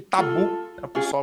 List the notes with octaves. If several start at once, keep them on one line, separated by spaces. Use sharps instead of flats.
F4 A4
C#4 F4 G#4